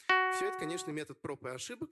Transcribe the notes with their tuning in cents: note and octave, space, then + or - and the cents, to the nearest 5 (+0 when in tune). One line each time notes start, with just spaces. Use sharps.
F#4 +10